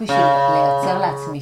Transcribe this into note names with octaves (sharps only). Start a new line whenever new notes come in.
C#3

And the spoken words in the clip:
בשביל לייצר לעצמי